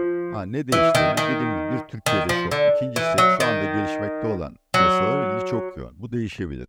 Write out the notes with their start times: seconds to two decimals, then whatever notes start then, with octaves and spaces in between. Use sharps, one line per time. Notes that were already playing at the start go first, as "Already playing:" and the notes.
Already playing: F3
0.72 E3
0.95 D#3
1.17 D#3
2.06 D#3
2.29 F3
2.51 D3
2.96 E3
3.18 F#3
3.40 D#3
4.74 F#3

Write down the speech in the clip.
Ha, ne değiştirdi? Dediğim gibi bir Türkiye'de şok. İkincisi şu anda gelişmekte olan piyasalara ilgi çok yoğun. Bu değişebilir.